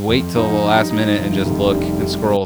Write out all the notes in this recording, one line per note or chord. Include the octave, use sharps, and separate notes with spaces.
F2
F3 D#4
D#4
G3
D#4
F1 F3
D#3
F1 C3
D#3 G3
C3 G3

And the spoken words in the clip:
wait till the last minute and just look and scroll